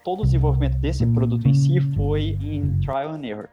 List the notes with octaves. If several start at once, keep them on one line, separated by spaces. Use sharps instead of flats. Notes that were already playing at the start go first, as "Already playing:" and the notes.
C2
A#2
C#3
G1
F#1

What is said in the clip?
Todo o desenvolvimento desse produto em si foi em trial and error.